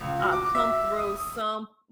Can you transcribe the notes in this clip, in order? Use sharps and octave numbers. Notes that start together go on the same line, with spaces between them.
C#2
F#4
D6
E5
D#6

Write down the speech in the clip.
uh, come through, some